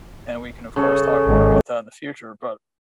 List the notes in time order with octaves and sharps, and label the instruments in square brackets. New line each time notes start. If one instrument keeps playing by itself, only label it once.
[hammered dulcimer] C#3 C#4 A4
[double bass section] G#1